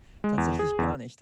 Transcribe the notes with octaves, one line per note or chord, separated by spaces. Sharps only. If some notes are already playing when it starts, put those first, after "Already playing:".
G#3
E2
G#4
E2